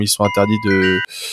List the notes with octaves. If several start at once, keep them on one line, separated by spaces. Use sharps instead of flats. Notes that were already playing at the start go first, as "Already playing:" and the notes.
B5 C7
F#6 B6
G6 A#6 F7 F#7